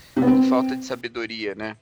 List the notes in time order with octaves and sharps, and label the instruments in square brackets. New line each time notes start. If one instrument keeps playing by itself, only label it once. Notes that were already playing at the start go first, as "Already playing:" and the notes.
[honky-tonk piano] C3
B3
C4